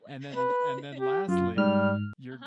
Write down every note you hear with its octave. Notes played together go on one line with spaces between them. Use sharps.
B4
G4
F#2 F4
G#2 G3 F6